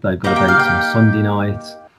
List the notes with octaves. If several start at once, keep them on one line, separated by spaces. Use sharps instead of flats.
A#3 D#4 G4 A#5
G5
F5
G5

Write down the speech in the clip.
They've got events on a Sunday night.